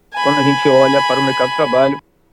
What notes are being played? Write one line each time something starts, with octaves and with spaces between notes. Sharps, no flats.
G#5 B5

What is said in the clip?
quando a gente olha para o mercado de trabalho,